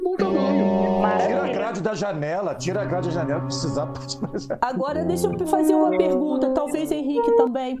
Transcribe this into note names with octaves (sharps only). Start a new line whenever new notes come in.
F#2 G3
C3 C#4
F2
D#4
F#3
C4
D3
A#4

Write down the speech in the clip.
bom tamanho. Maravilha. Tira a grade da janela, tira a grade da janela, precisar. Agora, deixa eu fazer uma pergunta. Talvez Henrique também